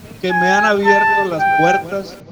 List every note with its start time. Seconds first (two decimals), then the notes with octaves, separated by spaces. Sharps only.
0.31 G#5
0.86 A5
1.40 G5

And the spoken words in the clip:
que me han abierto las puertas